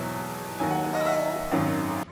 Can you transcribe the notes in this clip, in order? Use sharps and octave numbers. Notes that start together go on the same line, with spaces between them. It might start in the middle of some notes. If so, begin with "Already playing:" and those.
Already playing: E2 B2 F#3 E5
D#2 D#3 F#3 G#5
F#5
D#5
E5
G#1 F#2 D#3 F#3